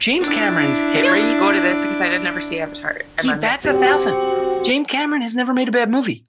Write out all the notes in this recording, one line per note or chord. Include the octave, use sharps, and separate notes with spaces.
D4 E4
C4 F#4 G4